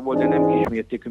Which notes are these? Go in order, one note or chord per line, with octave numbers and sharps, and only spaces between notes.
G#2 E3 G#3 C4 D4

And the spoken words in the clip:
volt, de nem kismértékű,